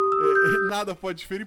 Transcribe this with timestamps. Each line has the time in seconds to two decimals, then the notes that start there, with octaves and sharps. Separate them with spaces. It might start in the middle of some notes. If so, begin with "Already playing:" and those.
Already playing: G4 D#6
0.12 E6
0.24 G4
0.35 G6